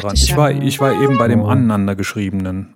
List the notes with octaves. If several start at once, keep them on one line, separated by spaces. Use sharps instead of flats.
C2
C#3
G#4
C#5
G#2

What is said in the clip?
sagte ich, Ich ja. war, ich war eben bei dem aneinander geschriebenen.